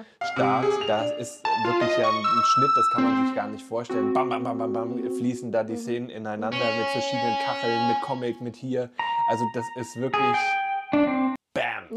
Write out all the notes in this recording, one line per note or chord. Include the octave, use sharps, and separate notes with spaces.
F5
C3
G#4
F7
D4
A5
F4
D#5
C#6
E6
C4
C4 F#4
C#4
A#5
G#4
G5
D4
C4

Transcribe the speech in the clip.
Start. Das ist wirklich ja ein Schnitt, das kann man sich gar nicht vorstellen. Bam, bam, bam, bam, bam, fließen da die Szenen ineinander mit verschiedenen Kacheln, mit Comic, mit hier. Also das ist wirklich... Bam!